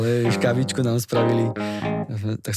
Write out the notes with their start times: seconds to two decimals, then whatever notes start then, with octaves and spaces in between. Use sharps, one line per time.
0.25 G2 F3 G3
1.15 G3 C4 D#4 G#4
1.56 G#2 G#3
1.82 A1 G#3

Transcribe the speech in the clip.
vieš, kavičku nám spravili, tak,